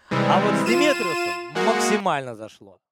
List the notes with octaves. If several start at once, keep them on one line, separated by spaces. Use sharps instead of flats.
C3 E3 G3 G#3
F4 D#7 E7
G#3 A#3 F#4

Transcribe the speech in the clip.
А вот с Диметриусом максимально зашло.